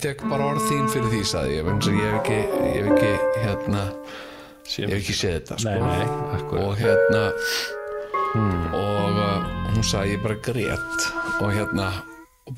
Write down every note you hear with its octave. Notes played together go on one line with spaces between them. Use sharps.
A3
C#3 B5 F#6
F#2 D#3 F3 A3 D6 E6
A#5 F#6
C5 C#5 F5 G5 B5
G4 G#4 D#5
C4 D4 F4 F#4 C5 C#5
D4 C5
D3 F#4
A#4 C#5 F#6
G#4 D5
G4 G#4
F3 B5
F1 C5
E4 F6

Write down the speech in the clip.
tek bara orð þín fyrir því sagði ég, ég hef ekki ég hef ekki, hérna ég hef ekki séð þetta sko. Nei, nei, og hérna og uh, hún sagði ég bara grét. Og hérna og